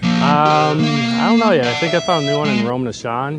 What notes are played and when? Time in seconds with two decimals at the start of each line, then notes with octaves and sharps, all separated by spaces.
0.03 F3 A#3
0.46 G4 C5
0.79 A#3 F5
1.63 D5 F#5
1.87 E5
2.45 G#3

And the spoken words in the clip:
Um, I don't know yet. I think I found a new one in Roman Ahcan.